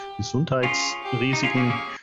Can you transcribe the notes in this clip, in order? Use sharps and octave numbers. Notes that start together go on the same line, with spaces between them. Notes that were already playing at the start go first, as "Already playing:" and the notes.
Already playing: G4
C#4 F4 G#4
G4
D#4
C#4 F4 G#4
A#3 C#4
A#3 C#4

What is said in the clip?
Gesundheitsrisiken